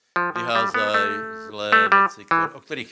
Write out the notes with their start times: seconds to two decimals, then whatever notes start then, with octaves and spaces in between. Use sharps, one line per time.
0.16 F3
0.36 F3
0.55 G3
0.74 B3
0.94 A3
1.72 A3
1.92 G3
2.31 E3